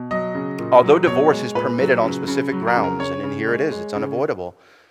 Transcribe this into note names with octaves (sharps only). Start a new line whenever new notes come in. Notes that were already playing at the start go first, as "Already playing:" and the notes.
Already playing: B2
F#3 D#5
C#3
A#2
F#3
B2 C#5
G#3
A#2 B4
F#3
C#3
C#3
F#3
A#4
C#3
A#4
C#3 C#5
C#3
G#3
G#3
C#3